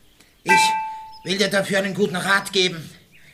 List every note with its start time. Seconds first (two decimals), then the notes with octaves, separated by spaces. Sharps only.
0.49 A5 G6 B6 D7 E7